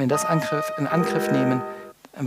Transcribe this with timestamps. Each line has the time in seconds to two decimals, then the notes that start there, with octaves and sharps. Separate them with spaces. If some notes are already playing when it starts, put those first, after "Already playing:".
0.12 D#5 A5 D#6
0.90 C#2 G3 A#4 D#5